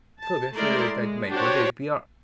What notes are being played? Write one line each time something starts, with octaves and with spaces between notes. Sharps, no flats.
A5
G#3 A3 E4 A#4 D5 C6
G#3
D4 F#4 G4 C5 C#5